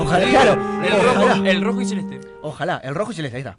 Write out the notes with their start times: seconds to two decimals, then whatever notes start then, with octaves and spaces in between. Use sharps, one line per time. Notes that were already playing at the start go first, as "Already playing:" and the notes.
Already playing: G4
0.24 G4
0.35 G#3 G#4
0.88 G3 A#4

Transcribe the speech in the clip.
Ojalá, claro. El Ojalá. rojo, el rojo y celeste. Ojalá, el rojo y celeste, ahí está.